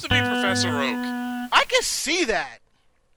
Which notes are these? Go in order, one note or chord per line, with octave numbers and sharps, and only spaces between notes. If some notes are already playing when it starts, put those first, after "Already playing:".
G#2 B3
G#2